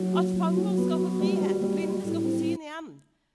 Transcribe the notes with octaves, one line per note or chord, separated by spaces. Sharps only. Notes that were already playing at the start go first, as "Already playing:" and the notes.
Already playing: F#3
F#3
F#3
F#3
B3
F#4
G3
G3
G3
G3
A2
C4